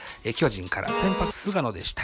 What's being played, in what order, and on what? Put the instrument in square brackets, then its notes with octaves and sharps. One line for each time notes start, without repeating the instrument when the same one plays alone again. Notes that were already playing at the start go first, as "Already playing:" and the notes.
[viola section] G#3 B4 A#5 [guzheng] A#3